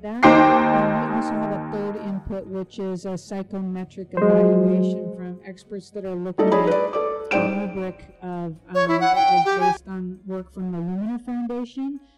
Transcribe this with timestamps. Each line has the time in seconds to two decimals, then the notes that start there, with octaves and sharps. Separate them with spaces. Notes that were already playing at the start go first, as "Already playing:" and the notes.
0.23 D#2 D#4 C5 G5 D6 C7
4.17 F#3 G#3 C5
6.38 G3 A3 D#4 A4 D5
6.52 D#4 G#4 C#5 D5 B5
6.67 B4 D5
6.93 A4 D5 D6
7.31 G#2 C5 D5 G5 D7 E7
8.75 C#5
8.88 E4
9.01 F#5
9.15 G5
9.45 G4
9.60 G#5